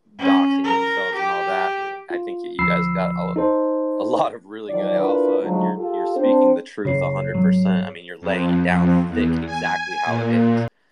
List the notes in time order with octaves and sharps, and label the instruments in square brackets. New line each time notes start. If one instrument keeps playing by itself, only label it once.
[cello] C#4
A#4
G4
[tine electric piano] F4
D2 F3 B5 E6 C7
D#4 A4 C5
[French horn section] D#3 F3 F#3 D5
D4 E4 F4 A#4 B4
D3 F3 F#3 G#3 A3 D#4
F4 G4 A4
C4 D4 C5
[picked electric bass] F#1 C#3 [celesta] G#4 C#5 C7
[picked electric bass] G#1 F#3
[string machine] F2
F2
E2
G#5
A#2